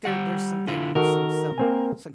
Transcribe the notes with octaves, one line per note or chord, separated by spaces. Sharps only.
G3 G4 F#5
D3 E4 F4
D#3 F#4 A4 A#4
A#3 C4 G#5